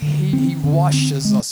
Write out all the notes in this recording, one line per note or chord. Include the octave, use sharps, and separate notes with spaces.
D3
C4
D3
C4
G#3